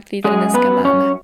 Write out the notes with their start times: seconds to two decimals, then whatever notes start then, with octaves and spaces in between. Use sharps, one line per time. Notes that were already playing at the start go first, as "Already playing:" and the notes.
0.24 F#2 G#3 G#4
0.54 B3 B4
0.70 F#2
0.85 C#4 C#5